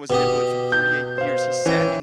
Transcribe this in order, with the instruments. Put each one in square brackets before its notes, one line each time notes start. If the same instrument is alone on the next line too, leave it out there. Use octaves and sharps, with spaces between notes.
[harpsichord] B2 G4 D#5
[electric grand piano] G6
C5 F5
[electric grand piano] E3 [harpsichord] C#4 G5